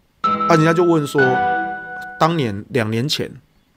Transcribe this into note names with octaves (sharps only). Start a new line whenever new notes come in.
G2 E3 G#3 E6
E3 G3 B3 F#6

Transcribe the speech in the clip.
啊，人家就问说，当年两年前